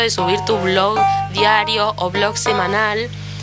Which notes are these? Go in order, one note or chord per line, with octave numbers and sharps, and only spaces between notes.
F#3
F3
G4
D#4
A#4
B3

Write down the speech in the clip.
de subir tu blog diario o blog semanal